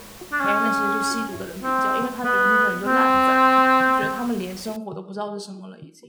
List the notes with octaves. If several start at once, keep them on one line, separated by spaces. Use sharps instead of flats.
D4
C#4
C4
B3
C4